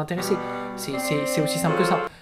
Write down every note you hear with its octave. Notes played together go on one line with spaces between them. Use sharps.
B2 G3
C4 D5
F#3 F4 G#4 A4 C5